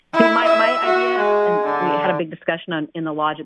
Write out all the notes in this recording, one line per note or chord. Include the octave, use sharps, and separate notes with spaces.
E4
E5
F#4
G#3
D3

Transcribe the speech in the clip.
See, my my idea, and we had a big discussion on in the lodge at